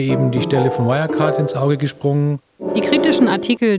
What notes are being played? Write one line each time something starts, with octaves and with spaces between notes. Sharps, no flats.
G3 E4 A#4 E5
D#3 F3 D4 E4 G#4
A#4 B4 F5 F#5 G#5 A5
D4 D#4 F4 A4 A#4
G4 G#4 C5 D5 E5 G5
B4
F2 C3 F3 F#3 G#3 D4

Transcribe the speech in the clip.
eben die Stelle von Wirecard ins Auge gesprungen. Die kritischen Artikel